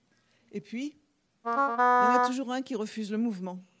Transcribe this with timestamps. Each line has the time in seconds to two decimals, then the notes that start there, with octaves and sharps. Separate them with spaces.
1.45 A#3
1.56 C#4
1.67 A#3
1.78 B3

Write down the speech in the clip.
Et puis, il y en a toujours un qui refuse le mouvement,